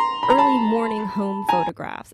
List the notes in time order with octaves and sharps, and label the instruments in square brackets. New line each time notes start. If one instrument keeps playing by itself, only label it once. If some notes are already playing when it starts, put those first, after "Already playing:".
Already playing: [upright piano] A#5 C6
B5
A#5
A5 B5
G#5 A#5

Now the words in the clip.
early morning home photographs.